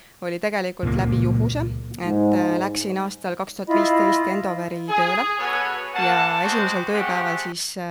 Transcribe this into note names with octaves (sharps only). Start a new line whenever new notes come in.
C#2 A#2 A#3
G#2
E4 F4 D#5 B5
G#4
B3 F#4 A4 B4 C#5 G#5
A#3 F#5 A5
G#3 C4 F#4 G4 C5
A3 C4 G4 G#4 C5 F#5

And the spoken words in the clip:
oli tegelikult läbi juhuse, et läksin aastal kaks tuhat viisteist Endoveri tööle ja esimesel tööpäeval siis